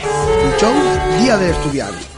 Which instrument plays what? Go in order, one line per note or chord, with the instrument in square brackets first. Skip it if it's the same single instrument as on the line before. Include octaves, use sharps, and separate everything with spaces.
[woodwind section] D3 [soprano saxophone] G#4
[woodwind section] F#3 [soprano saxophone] A4
[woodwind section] F3 [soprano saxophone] G#4
[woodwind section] D3 [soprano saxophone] F#4
[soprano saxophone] F#4